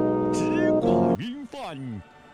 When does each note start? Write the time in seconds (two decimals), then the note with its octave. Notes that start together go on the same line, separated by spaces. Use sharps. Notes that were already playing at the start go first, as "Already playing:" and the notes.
Already playing: B1 B2 G#3 D#4
0.82 F#2 C#3 F3 A#3